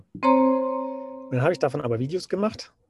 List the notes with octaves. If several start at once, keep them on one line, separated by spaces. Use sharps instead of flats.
C4 C5 C#5 A#5 C6